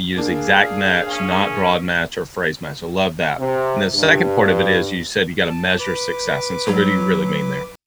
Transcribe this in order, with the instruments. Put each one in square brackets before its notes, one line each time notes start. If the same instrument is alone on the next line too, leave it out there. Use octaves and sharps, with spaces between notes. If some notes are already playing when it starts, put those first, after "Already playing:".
[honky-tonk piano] A#3 D4 [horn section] G#4 [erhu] F5
[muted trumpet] C#4
[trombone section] C3
G2
[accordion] A5
B4 D6
[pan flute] F#3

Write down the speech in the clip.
use exact match, not broad match or phrase match. I love that. And the second part of it is you said you got to measure success. And so, what do you really mean there?